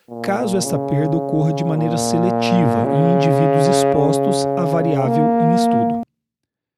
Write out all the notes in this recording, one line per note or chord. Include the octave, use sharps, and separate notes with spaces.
A#2
C#3
A#2
C#3
C#3
A#3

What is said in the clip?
caso essa perda ocorra de maneira seletiva em indivíduos expostos à variável em estudo.